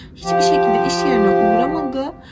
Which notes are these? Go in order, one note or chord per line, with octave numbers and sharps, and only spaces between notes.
F3 G4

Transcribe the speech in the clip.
hiçbir şekilde iş yerine uğramadı